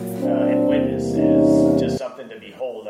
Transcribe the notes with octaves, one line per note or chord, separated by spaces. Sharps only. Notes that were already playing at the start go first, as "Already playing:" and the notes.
Already playing: A#2 F#3 A#3
C4 D4
E2 C3 E3 G3 A#3
C#4 D#4